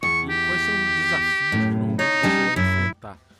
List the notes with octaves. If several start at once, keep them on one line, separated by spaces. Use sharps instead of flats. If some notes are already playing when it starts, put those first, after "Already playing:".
E2 C#6
G4
F#2 A2
D#4 C#5
G3 C#4 A5
F#2 E4